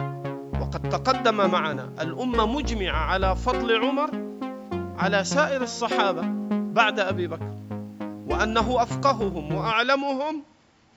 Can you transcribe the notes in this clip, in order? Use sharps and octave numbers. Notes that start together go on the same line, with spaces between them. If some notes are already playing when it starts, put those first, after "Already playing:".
Already playing: C#3 F4
C#3
C#2
C#3
C4 F#4
F3 G#3 G#4
C3
C3
A#1 A#3 A#4
A#1
A#1
A#1
C4 F#4
C4
G#3
C4
F#2 F4
F3
F3
A#3
C4 F#4
G#3
G#3
C4
G#2
G#2
G#2
G#2
C2 F4
C2
C3
C2
D#3